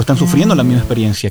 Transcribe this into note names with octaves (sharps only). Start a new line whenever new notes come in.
F3
A2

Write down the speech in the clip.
están sufriendo la misma experiencia.